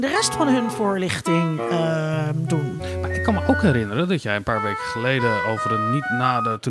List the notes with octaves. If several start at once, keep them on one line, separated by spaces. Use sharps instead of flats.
C3 B3 F#4 G#4 A4 C#6 B6
E4
A#2
C3
F#4
F2 F#3
A#6
D4 F#6
A4
B4
B4
D#5
F#5
D#6